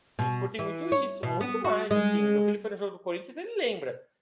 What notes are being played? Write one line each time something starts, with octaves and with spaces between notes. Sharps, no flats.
B2
E3
C#5
B2
B3
F#4
G#3